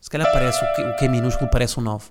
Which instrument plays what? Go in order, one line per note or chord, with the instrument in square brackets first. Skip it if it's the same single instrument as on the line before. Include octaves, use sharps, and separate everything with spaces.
[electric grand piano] D5 E5 F5 E6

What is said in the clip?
Calhar parece o Q, o Q minúsculo parece um 9.